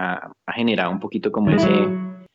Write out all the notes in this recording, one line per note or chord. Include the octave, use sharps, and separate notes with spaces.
D#3
G#3
E4
F#3